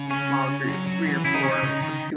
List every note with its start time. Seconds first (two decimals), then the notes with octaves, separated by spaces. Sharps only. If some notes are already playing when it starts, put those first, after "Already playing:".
Already playing: C#3
0.11 C#4
0.68 F#3
0.87 F#3
1.06 E3
1.25 C#3 E4
1.34 D#4
1.43 C#4
1.51 D#4
1.63 C#3
1.82 D#3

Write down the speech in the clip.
some small group, three or four, or two